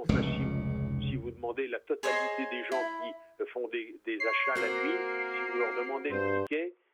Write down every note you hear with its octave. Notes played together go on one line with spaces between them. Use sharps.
F1 C#2 C#3
G#4 C5 C#5 D#5
E4
C#5 C7
A#3 C4 F#4 A#4
G2 C5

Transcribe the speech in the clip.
Enfin, si vous si vous demandez la totalité des gens qui font des, des achats la nuit, si vous leur demandez le ticket,